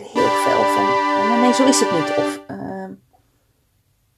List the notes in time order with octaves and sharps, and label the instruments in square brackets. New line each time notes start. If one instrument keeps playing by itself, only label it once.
[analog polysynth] D4 G4 D5 [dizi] B5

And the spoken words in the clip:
heel fel van, maar nee, zo is het niet. Of uh,